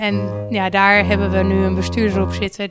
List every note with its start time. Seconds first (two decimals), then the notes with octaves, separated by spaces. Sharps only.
0.08 G#2
0.95 F2
2.10 F2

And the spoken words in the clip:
en ja, daar hebben we nu een bestuurder op zitten